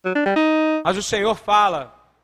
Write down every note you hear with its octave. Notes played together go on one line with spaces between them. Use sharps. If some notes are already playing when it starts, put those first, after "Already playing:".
F#3
D4
G3
D#4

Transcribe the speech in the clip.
Mas o Senhor fala: